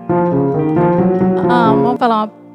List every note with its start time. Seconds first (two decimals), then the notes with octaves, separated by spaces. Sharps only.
0.09 F3
0.32 C#3
0.54 D#3
0.76 F3
0.98 F#3
1.21 F#3
1.43 F3
1.65 C#3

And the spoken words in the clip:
Ah, vamos falar,